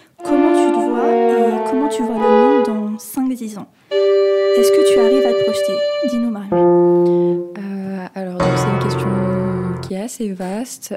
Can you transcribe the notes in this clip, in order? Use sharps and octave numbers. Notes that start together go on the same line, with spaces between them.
D4 F4
A#3 F#4
A3
G#4 B4
G4 D5
F3
F1 F2 D#3 D#4 F#4 C#5